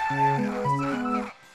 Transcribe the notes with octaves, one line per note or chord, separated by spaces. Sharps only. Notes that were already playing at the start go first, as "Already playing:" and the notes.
Already playing: A5
C#3
G#3 B3
C#3 B5
E6
G#3 B3 F#6
E6